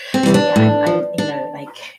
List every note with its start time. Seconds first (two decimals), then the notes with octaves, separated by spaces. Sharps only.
0.14 C4
0.23 C3 E3 G3
0.34 D4
0.56 A2
0.87 F3
1.18 D4